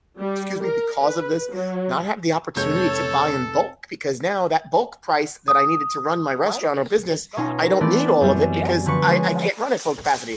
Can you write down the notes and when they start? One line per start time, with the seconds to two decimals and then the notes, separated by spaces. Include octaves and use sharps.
0.20 G3
0.62 A#4
1.03 B4
1.52 F#3
2.56 F1 G#3 A4 C#5 G6
5.48 D#6
7.37 B2 C#4 D#4 F4
7.59 A#4
7.81 E3 A3 B3 C4 E4 D5
8.21 F#2 G3
8.86 D3 F3 B4 C#6 C#7
9.06 F3 G#3 C#5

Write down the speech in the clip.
Excuse me, because of this, not have the opportunity to buy in bulk because now that bulk price that I needed to run my restaurant or Right, business, it's gone. I don't need all of it Yeah, because I, I can't run at full capacity.